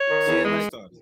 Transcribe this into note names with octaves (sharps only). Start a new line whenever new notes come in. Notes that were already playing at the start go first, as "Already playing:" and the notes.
Already playing: C#5
D#3
E2
G#3